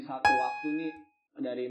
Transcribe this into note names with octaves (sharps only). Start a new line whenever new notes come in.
G#5